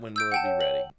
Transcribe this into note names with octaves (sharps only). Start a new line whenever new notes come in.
E6 G6 D7
F#5 G5 A5
C#5
F#7